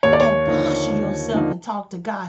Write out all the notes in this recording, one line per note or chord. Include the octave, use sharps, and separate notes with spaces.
D#2 C#5
D5
C#5
D3 F3 A#3 D#4
D#2
D3 F3 A#3 D#4